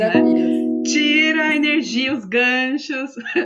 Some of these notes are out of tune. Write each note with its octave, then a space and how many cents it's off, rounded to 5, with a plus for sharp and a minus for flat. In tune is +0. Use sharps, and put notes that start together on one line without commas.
B3 -15 D#4 +35 F#4 -40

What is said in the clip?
nas né? terapias. né? Tira a energia, os ganchos